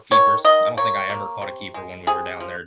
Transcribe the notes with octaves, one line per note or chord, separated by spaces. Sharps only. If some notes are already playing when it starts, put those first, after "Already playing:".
D#3 C#5
D#3 D#5
A#3 C#5
A#3
C3
G#3
C3 G#4
F3